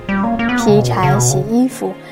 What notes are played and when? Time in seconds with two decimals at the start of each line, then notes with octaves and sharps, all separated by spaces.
0.09 G3
0.23 A#3
0.39 A#3
0.49 B3
0.60 A#3
0.69 C#3
0.80 B2
0.90 A#2
1.03 C#3
1.15 B2
1.30 C#3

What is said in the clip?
劈柴、洗衣服，